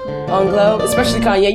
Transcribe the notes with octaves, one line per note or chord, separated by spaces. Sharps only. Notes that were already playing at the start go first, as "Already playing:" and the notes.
Already playing: C5
D3
F3 D5
D5
F3
D5
F3 D#5
D5
A#3
D5
A#2 D5